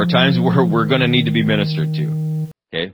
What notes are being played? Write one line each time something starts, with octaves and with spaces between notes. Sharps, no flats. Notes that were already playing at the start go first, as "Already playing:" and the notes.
Already playing: F3
D#3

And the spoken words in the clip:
are times where we're going to need to be ministered to. Okay?